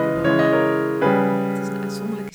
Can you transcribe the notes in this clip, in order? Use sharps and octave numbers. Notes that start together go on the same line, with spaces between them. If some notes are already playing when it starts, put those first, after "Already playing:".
Already playing: C#3 E3 G#3 B4 D#5
C#3 E3 G#3 C#5
D#5
A#4 C#5
C#3 G3 G#4 B4